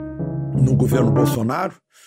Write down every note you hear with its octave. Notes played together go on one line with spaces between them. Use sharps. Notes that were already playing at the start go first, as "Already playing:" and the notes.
Already playing: C#2 D#4
C#3 E3
C#2
C#3 E3
D4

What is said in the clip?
no governo Bolsonaro.